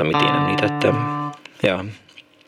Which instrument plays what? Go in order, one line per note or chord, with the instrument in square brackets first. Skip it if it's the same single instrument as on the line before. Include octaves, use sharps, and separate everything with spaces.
[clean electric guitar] D3